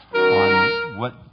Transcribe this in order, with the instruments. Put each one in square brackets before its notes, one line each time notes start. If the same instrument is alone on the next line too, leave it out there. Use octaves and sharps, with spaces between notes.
[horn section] F#2 D#3 F#3 A#4